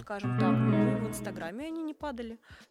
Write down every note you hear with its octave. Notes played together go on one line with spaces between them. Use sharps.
B2
A3 C#4
B2
G#3 D#4